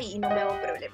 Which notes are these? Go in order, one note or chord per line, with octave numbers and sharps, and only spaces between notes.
G4 D#5 F#5 G5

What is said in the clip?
y no me hago problema.